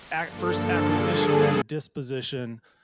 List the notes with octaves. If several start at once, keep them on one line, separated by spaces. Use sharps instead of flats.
G2 D3 F3 A#3 D4 A4
G#4